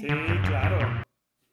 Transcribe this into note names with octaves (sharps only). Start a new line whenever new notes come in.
D3
G2
F#2
G2
A#2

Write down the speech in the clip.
Sí, claro.